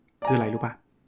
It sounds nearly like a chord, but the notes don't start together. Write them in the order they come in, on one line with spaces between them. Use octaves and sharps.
D5 A#5 G#5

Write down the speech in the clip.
คืออะไรรู้ปะ